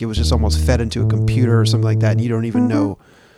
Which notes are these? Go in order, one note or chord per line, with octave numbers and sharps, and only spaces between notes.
D#2
A2
B3
D4